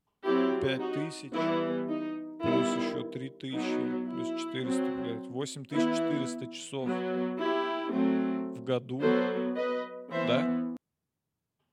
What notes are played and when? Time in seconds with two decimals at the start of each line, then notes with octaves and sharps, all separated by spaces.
0.24 F#3 C4 E4 G4
0.79 D#4 F#4
1.34 E3 G3 B3 E4
1.89 D#4
2.43 D#3 G3 B3 E4
3.53 F#3 B3 D#4
4.08 E4
4.63 F#3 C4
5.72 E3 B3 E4
6.82 F#3 B3
7.37 E4 G4
7.92 F#3 A3 C4
9.01 F#3 B3 A4 C5
9.56 B4 D#5
10.11 E3 B3 C5 E5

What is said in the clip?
5000 плюс еще 3000 плюс 400, блядь, 8400 часов в году, да?